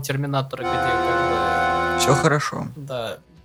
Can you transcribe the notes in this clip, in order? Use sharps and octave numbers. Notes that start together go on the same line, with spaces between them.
E2 C4 F4 F#5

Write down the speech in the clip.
Терминатора, где как бы Все хорошо. да.